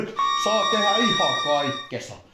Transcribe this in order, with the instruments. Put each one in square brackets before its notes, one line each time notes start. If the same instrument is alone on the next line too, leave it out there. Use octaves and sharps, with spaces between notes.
[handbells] C#6 [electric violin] D6 A#6
[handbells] C#6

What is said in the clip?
saa tehdä ihan kaikkesa.